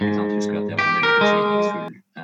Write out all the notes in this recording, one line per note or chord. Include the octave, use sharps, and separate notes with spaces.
G#2
G4
A#4
G#3